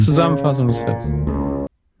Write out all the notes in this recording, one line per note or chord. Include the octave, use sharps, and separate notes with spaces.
C#3
A#2
D2
C#2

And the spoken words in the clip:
Zusammenfassung des Films.